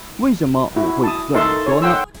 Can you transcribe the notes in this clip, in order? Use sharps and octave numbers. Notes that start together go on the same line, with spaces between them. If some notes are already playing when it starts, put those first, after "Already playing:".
E4 F#4
A5 D#6
D#4 A4 A#4 E5 A5 C6
C#5
F#5 G5 C6 E6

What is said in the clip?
为什么我会这么说呢？